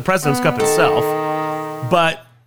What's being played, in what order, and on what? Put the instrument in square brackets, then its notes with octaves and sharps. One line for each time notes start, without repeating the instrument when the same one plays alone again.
[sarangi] B3
[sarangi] D#3 [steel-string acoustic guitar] A4 A5